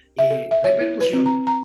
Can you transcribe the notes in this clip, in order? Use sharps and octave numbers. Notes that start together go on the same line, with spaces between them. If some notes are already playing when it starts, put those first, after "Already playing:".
E5
A4
E5
C#5
E4
B4
C4
A#5
A#5